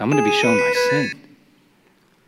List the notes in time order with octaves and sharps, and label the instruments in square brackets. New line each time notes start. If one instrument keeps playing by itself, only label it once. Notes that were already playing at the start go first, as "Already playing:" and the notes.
[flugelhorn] G#4 [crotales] E7
[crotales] D#7
D#7
[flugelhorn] B4 [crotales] C#7
[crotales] B6
[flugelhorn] B4 [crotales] G#6
[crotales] A6